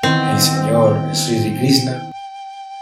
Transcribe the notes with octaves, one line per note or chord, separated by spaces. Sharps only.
D#3 B3 C4 E4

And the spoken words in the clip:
el Señor Sri Krishna?